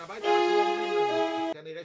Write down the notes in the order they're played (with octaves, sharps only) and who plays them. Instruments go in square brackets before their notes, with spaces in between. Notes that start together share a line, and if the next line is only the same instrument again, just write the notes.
[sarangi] F4 [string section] G#4
[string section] G#4
[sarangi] E4